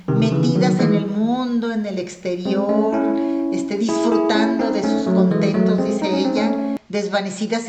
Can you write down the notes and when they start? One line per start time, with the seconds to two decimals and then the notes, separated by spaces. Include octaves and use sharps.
0.08 C3 D#3
0.32 C#3 E3
0.55 D#3 F#3
0.79 E3 G#3
2.46 G#3 C4
2.69 A3 C#4
2.93 C#4 E4
3.89 E4 G#4
4.12 E4 G#4
4.35 C#4 E4
4.59 C4 D#4
4.84 A3 C#4
5.07 F#3 A3
5.31 E3 G#3
5.54 F#3 A3
5.78 G#3 C4
6.02 D#4
6.14 C#4
6.25 C4
6.37 A3 C#4